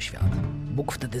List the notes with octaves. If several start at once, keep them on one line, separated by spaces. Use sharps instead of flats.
F#2
B2
D3
G#2
D3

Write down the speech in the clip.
świat. Bóg wtedy